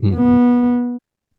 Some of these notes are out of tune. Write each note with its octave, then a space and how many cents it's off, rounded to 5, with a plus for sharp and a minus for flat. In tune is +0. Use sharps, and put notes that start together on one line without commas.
B3 -20